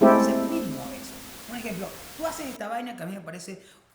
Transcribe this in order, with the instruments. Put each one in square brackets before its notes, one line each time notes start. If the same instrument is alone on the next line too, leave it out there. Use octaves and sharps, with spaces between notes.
[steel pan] G#3 A3 C4 E4 G4 A4